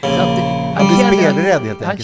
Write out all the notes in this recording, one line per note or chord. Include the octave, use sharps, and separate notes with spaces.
A#1 C#3
G3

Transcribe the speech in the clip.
Så att eh, Han blir känner spelrädd helt Han enkelt.